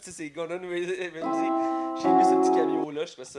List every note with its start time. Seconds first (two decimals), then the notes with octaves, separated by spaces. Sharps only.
1.21 C4 E4 E5
2.04 F#3 C#4 E4 F#4
2.46 G#4